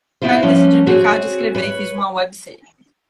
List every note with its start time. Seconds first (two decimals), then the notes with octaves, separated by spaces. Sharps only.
0.22 B3 C4 E4 F4 C5
0.43 F3 G3 B3 C#4
0.86 C4 F#4 G#4 C#5
1.55 B4 C#5